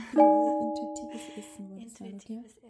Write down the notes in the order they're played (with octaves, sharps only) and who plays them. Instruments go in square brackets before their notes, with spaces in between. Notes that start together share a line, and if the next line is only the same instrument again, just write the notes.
[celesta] D#4 D5 G#5